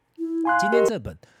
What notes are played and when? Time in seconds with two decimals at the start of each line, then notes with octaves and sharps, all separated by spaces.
0.19 E4
0.45 F5 G#5 C6 F#6
0.72 G4 A#4 D#5